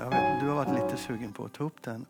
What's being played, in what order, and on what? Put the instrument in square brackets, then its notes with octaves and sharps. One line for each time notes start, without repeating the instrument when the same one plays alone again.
[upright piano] G#2 F#3 C#4 [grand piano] G#5
[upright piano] G#2 F#3 C#4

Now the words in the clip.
jag vet, du har varit lite sugen på att ta upp den.